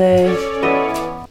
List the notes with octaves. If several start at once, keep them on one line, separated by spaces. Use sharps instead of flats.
C#4 A4 C#5 D5
E3 B3 D#5 E5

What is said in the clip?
Eh,